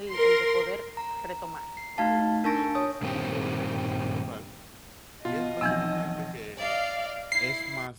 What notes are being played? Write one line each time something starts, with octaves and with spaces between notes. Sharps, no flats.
A#4 C6
A#5
C7
A3 D#4 F#4 F5 A5
D#4
D4 A#4 A5 C#6 A#6 D7
C#5 D#6
G2 A#2 D#3 C4 G4
B2 F4 D#5
B1 E3 F3 C4 G#5 E6
D5 D#5 F5
E4 C7